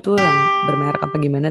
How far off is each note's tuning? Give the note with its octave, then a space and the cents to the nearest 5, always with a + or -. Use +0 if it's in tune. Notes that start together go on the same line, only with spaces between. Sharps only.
G4 +10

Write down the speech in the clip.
tuh yang bermerek apa gimana